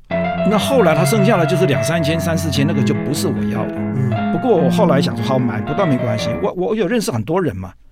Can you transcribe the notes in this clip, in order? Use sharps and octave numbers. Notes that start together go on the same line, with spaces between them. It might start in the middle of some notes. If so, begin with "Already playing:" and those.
F2 E5
F5
F2
E5
G3 F5
E5
F2
F5
C#3 E5
F5
C#3
E5
C#3 F5
E5
F#3
F#3 E5
F#2
F#2
F#2
G#2
G#3
E3
G#2
G#3
E3
G#2
G#2
E5
G#3 F5
A#2
F3
A#2
A#2
G#3
A#2
A#2
F5
F#3 E5
F#3 D#5
E2 D5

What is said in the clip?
那后来他剩下的就是两三千、三四千，那个就不是我要的。嗯。不过我后来想说，好买不到没关系。我我有认识很多人嘛。